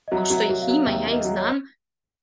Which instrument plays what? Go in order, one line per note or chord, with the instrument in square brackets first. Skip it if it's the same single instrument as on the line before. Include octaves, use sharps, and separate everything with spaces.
[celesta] D#5
[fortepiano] F#3 [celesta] E5
[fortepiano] F#3
[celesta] E5
[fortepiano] F#3
[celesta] F5
[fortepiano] F#3
[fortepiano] D#2 [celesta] E5
[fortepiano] A#3
[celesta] D#5
[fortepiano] F#3
[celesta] C#5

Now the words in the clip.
kao što ih ima, ja ih znam,